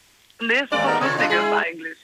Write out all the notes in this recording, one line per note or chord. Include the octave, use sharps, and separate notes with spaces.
D#2 G#2 G#3 A#3 D5 D6
B3 D#4 A#4
C3 F4 C#5
B2 D4 F4 D#5
G#3 E4 G#4